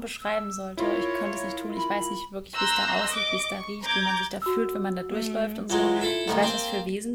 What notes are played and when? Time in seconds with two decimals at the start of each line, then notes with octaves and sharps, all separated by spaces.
0.21 E6
0.77 E4 F4 A#4 C#5
1.76 B5
2.55 A#5 C6 E6 F#6 G6 A#6
3.10 D#5 D6
3.54 C#6
3.85 A#5 D6 G6 G#6
4.42 F#4 E6
5.70 E3 F#3 G#3 F4
6.01 E4 F4 A4 E5
6.28 C2 A2 D#3
6.43 A#3 C4 G4 G#5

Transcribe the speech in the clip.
beschreiben sollte, ich könnte es nicht tun. Ich weiß nicht wirklich, wie es da aussieht, wie es da riecht, wie man sich da fühlt, wenn man da durchläuft mhm. und so. Ich weiß, was für Wesen